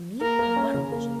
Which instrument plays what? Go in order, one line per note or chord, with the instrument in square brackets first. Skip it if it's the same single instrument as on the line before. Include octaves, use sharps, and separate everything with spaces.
[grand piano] A#3 [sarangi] A#4
[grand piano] A#3
C#4
C#3
A#3